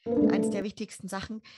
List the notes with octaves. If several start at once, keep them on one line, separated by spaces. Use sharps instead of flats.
A#3
B4
D4
A3